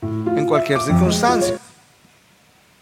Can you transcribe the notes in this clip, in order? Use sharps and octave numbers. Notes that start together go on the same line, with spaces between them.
A2
F4
E5
D6
F2
G#3
F4
C#5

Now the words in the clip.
en cualquier circunstancia.